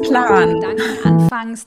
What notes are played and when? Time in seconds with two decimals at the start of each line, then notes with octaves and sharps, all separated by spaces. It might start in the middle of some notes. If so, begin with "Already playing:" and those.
Already playing: E4 A4
0.29 A4
0.68 A4
1.05 E3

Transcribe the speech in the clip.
Plan. Du Gedanken anfangs,